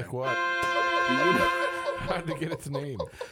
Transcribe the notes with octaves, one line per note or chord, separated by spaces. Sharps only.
F4 C5